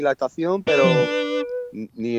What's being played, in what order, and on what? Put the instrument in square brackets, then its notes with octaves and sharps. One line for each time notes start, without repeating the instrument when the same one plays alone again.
[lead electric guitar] D4 [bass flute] B4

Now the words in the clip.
la estación, pero ni,